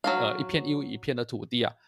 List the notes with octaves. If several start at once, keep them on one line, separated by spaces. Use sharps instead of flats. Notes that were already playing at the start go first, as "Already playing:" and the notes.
F#3 C#4 F5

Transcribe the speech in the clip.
呃一片又一片的土地啊。